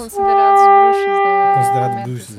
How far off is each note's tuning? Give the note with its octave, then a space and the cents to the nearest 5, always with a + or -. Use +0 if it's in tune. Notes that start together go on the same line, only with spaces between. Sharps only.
G4 +20